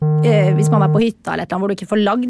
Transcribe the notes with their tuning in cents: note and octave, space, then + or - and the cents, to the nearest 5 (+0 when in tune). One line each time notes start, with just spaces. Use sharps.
D#3 -35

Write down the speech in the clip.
eh, Hvis man er på hytta eller et eller annet, hvor du ikke får lagd